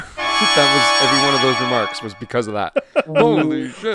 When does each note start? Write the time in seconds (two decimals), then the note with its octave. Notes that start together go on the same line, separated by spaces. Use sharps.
0.18 D4 E4 D5 F#5 G#5 C#6
3.07 D#3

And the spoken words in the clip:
that was every one of those remarks was because of that. Holy shit!